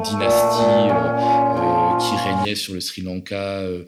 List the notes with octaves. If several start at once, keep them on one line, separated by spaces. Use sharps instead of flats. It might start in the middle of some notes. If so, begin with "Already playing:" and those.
Already playing: A3
A#2
A#2
C#4
F4
F3
F4
C#4